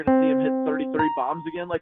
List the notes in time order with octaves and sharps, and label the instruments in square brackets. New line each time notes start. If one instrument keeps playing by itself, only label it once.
[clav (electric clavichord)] C4
A#5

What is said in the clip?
going to see him hit 33 bombs again like